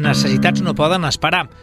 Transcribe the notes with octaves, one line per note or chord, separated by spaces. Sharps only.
C#2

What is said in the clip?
necessitats no poden esperar.